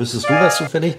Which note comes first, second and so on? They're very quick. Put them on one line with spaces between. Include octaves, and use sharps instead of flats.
D5 F5 G#5 D#5 F6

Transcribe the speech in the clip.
Wüsstest du was zufällig?